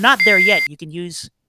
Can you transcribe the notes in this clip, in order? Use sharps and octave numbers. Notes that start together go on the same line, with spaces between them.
C7